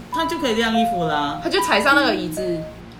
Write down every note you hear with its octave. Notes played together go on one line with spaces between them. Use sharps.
B5
F5
B5
D#4
D#5